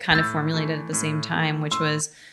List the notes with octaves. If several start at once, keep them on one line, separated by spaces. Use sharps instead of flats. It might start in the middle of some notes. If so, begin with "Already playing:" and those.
G6
A2 E6 A6
E3 A3
A2
E3 A3
A2 C6 E6